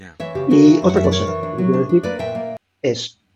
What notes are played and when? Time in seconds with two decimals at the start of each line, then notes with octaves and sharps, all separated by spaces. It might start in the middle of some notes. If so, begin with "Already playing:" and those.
0.20 E3 C#5 E5
0.35 C#3 G4
0.50 C#3 F#4 A#4
0.66 E3
0.82 F#2
0.89 F#5
0.97 F#2 E5
1.04 D5
1.11 E3 A#4 C#5
1.27 E3
1.43 D4
1.58 F#3
1.73 D4
1.89 D4
2.03 A#3 B4 D5
2.19 A#2 E5 G5
2.35 A#3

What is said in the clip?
Y otra cosa que quiero decir es,